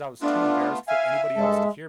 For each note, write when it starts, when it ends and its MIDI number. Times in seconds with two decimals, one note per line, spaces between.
0.22 0.79 57
0.22 0.79 59
0.22 0.69 62
0.22 0.79 65
0.88 1.69 76
0.88 1.21 77
0.88 1.21 80
1.35 1.63 43
1.35 1.69 56
1.35 1.63 69